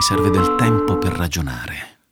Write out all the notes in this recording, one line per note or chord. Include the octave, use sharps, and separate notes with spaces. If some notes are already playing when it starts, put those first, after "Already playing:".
Already playing: B5 D6
D4 A4
B3 C6 E6
D4 A4
B3